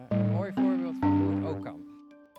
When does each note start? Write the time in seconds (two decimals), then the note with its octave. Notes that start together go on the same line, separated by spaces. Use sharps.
0.11 A2 G3
0.57 C4
1.02 G2 D4